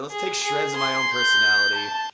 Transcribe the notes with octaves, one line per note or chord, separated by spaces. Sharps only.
G#4
G#4
C6
G6
A5